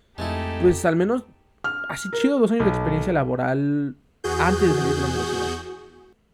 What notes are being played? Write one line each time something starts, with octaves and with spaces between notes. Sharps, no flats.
F2 G#3 A3 D#4 E4 G4 A4
F6
A#4
B1
E2 F#4 G#4 G6